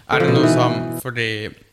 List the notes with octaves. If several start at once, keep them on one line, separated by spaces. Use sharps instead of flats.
D3
F3
B2
D#3
E3